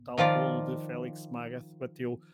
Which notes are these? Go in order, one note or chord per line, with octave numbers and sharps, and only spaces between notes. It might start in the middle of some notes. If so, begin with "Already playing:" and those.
D#3 F3 F4 D5